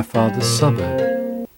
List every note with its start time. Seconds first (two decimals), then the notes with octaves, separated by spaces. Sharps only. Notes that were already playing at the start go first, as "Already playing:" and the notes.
0.14 G3
0.40 A#2
0.59 A#2
0.78 C3
0.98 A#3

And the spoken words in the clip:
father's suburb.